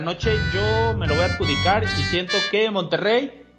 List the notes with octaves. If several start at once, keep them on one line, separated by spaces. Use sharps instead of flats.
C2 F2 D#3 A3 G4 B4
E1 G#2
A#1 F2 G#2 D5 F5
F#1 G2 C#3 F#5 B5 C#6
A3 G4
A#3 C#5 D5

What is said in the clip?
noche. Yo me lo voy a adjudicar y siento que Monterrey